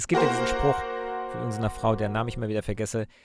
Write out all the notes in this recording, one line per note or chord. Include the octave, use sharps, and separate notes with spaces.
A#3 F#4 A#4 C5